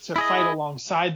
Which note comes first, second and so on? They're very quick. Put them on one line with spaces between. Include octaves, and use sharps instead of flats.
E4 G#4 D#5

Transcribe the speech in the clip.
to fight alongside